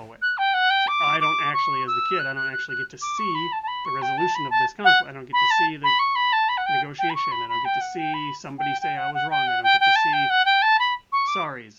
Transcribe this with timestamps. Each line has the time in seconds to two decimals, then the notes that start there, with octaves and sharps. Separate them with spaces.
0.22 F#6
0.38 G5
0.54 F#5
0.70 G5
0.88 D6
1.20 D6
1.54 C#6
1.87 E6
2.19 F#6
2.36 F#6
2.53 F#6
2.69 F#6
3.02 D6
3.18 C#6
3.35 B5
3.52 A5
3.63 A5
3.68 B5
3.85 C#6
4.02 G5
4.18 A5
4.35 B5
4.50 A5
4.85 F#5
5.33 B5
5.51 A5
5.84 B5
5.99 C#6
6.16 B5
6.33 A5
6.49 B5
6.57 F#5
6.66 G5
6.99 G5
7.10 B5
7.15 C#6
7.32 B5
7.49 B5
7.65 G5
7.81 F#5
7.98 G5
8.14 B5
8.58 G5
8.81 G5
8.97 F#5
9.14 F#5
9.30 G5
9.47 F#5
9.63 G5
9.80 G5
9.96 A5
10.13 G5
10.30 F#5
10.45 G5
10.62 A5
10.79 B5
11.12 C#6
11.28 D6